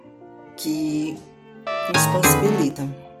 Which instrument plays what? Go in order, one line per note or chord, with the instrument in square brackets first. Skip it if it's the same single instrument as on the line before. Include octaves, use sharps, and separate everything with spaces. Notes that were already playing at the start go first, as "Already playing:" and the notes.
[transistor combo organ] D5 E5
[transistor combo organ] A2 A#5 [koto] D#3 C#5 G#5
[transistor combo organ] E2 B4 [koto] D3 C4 G#4
[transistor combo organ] F#3 A3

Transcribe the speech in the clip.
que nos possibilita,